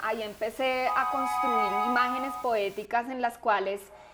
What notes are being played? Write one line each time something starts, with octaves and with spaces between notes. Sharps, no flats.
F#5 G#5 B5 D#6